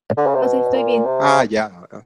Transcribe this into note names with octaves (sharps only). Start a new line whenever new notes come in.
D3
C#3
C3
B2
A#2
C3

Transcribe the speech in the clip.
No sé si estoy bien. Ah, ya.